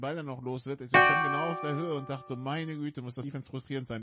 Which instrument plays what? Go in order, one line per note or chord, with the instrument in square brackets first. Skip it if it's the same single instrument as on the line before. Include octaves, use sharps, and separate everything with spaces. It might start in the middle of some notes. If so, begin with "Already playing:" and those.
[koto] F#4 [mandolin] D5 G5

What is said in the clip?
Ball dann noch los wird, also ich stand genau auf der Höhe und dachte so, meine Güte, muss das Defense frustrierend sein.